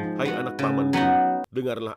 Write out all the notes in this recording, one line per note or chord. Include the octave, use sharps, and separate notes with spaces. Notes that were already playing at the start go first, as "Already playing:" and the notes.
Already playing: G#2 F3 G#3
B3 F#4
C#3
F#3 B3 D#4 F#4